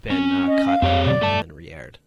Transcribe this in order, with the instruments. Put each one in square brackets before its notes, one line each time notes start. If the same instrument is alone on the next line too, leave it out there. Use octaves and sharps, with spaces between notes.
[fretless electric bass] C4 [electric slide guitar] C#4
[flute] D#5
F5
[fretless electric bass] F2 [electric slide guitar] C4 G4 C#5
[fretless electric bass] B2 D3 F#3 [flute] D5
[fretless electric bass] G2 [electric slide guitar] A3 A5